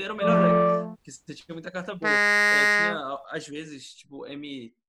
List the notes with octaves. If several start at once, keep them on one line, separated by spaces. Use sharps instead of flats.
F3 A3 D5
G#3